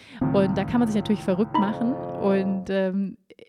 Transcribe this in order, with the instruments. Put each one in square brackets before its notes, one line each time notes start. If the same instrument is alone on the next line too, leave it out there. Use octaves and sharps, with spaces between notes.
[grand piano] C#2 A2 D#3 [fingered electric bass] C4
[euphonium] F2 [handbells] D#4 B5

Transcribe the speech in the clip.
Und da kann man sich natürlich verrückt machen. Und ähm,